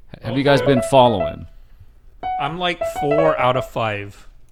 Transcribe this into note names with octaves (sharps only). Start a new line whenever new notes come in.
A4
B4
C#5
E5
D#5
E5
F#5
E5
F#5
E5
C#5
D#5
D#5
E5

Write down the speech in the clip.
Have you guys been following? I'm like four out of five